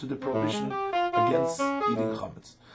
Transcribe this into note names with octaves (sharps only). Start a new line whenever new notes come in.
C4
A2
G#3
G4
F4
F4
E3
C#4
G#4
A2